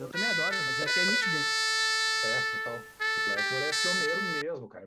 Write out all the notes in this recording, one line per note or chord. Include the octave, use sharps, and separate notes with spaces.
B4
A4
B4
A4
A4
G4
A4
A4